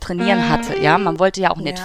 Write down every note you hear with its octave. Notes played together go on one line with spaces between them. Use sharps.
A#3
G4